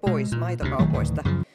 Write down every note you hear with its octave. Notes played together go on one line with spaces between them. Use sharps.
B2 G#3
A#2
D2 C3
A#1 D#3 F#3 A3
D2 A2 D#3 E3
F#2 C#3 E3 F3